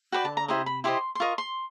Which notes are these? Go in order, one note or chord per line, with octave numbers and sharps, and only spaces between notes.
F#4 B4 D5 G5
A5
A#5
E4 G4 C5 D#5 A#5
B5
E4 G4 C5 D#5 C6
C6
F4 A#4 D#5 C#6
C6